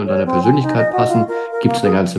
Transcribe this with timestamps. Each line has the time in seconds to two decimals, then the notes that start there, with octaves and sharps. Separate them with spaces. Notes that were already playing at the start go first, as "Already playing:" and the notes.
0.07 C#5
0.26 C4
0.44 G#5
0.62 D#4
0.77 D#5
0.92 F#4
1.08 F4
1.28 A#4
1.51 A#4
1.66 A#3
1.83 G#4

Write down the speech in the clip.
und deiner Persönlichkeit passen. Gibt es eine ganze